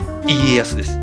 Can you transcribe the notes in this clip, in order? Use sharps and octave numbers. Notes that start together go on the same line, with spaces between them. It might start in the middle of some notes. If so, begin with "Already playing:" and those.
D4